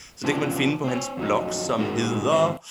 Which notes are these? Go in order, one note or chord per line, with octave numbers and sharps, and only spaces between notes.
C3 E3 F3 B3 C#4 D4
C4 C#5
F2 F#3 D#4
G#3 D#4 E4 F#4 G#4 A#4
G#2 D#3 F#3 C4 C5 E5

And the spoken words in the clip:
Så det kan man finde på hans blog, som hedder...